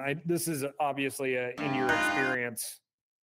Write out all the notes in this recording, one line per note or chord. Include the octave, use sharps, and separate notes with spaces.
G2 A3
G2 D#4 F4 F#6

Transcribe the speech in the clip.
I, this is obviously a in your experience